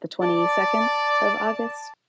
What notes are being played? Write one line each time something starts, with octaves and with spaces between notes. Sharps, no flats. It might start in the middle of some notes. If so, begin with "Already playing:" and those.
D5 A5